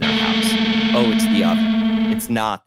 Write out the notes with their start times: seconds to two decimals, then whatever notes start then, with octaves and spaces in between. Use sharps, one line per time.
0.02 A3 A#3